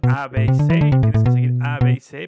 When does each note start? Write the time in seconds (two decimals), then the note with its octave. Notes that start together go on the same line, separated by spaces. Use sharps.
0.04 B2
0.37 A2
0.48 C3
0.59 D3
0.70 E3
0.81 D3
0.92 C3
1.03 A2
1.14 A2
1.26 B2
1.81 B2